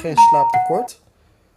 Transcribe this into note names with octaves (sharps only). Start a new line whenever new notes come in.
A#5
F#5